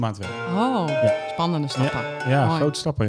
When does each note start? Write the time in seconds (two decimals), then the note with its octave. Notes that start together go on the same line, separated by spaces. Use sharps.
0.23 A#2 A#4
0.88 D#4
1.07 A4 G5
1.70 F#4 E5
1.83 D3 A4
2.20 F#4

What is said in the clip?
maand wel. Oh, Ja. spannende stappen. Ja, grote stappen,